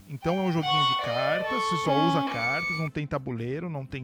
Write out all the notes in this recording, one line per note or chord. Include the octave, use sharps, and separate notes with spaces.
G5
F#5 C#6
D5 D#5
A4 C#6
C#4
D6 C#7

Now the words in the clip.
Então é um joguinho de cartas, você só usa cartas, não tem tabuleiro, não tem